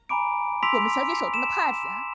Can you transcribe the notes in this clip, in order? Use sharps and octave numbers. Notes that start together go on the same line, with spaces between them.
G#5 A#5 B5 D6 D7
C6 D6 E6 B6 D7 F7
E7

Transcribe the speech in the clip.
我们小姐手中的帕子，